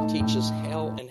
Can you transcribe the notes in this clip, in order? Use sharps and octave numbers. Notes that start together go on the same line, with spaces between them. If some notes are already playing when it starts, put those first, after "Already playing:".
Already playing: A2 A3 D#4 A5
A2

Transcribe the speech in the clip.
teaches hell and